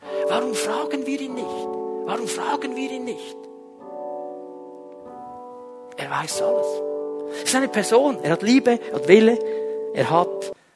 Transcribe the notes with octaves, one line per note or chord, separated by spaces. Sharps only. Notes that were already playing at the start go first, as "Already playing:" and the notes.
D3 G3 C#4
C#3 F#3 A3
B3 E4 G4
C#3 F#3 B3 D4
B3 E4 B4
D3 G3 D4
B3 F#4 A4
D3 A3 C#4
G3 C#4 E4 G4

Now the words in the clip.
Warum fragen wir ihn nicht? Warum fragen wir ihn nicht? Er weiß alles. Er ist eine Person. Er hat Liebe, er hat Wille, er hat